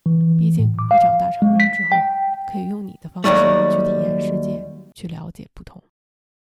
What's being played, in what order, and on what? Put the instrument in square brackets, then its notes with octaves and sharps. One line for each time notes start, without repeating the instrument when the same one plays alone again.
[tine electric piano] E3
A2
D6
F5
G#3
B6
G5
[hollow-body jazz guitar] D#2 A2 F#3 G3 A3